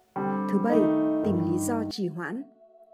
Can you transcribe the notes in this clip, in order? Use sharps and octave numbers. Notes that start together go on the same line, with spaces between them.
D3 G3 C4
D#3 A3 D#4
G2 D#3 G3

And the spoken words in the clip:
Thứ bảy, tìm lý do trì hoãn.